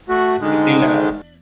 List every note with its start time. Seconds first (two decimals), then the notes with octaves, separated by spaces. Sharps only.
0.09 A3 F#4
0.40 G#2 D3 D#3 G#3